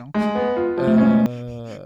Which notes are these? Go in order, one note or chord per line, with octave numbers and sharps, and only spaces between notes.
G#3
B3
F4
F3
A3
C#4
G#3